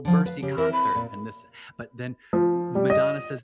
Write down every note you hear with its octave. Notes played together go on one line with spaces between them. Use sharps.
D3 F3
B4 F5
C#3 G4
C4 E4 A#4 E5
B5
A#2
F3
G3
D#5